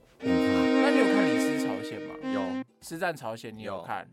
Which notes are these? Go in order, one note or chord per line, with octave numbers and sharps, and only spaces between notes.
C4 D#4 A#4
C4